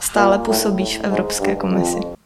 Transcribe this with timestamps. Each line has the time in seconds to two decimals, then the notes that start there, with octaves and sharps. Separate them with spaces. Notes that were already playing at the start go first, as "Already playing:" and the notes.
0.16 A#2
0.47 A2
0.78 A2
1.09 G#2
1.39 G2
1.71 F2